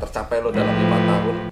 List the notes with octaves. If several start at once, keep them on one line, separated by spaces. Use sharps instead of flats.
A2 F3 G4 B4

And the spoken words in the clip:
tercapai lo dalam lima tahun